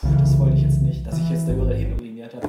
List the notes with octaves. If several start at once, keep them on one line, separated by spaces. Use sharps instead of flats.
C2 C#3 E3
E3
G#1